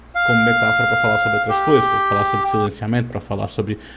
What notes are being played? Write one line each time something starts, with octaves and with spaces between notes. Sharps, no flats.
F5
G4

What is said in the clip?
como metáfora para falar sobre outras coisas, para falar sobre silenciamento, para falar sobre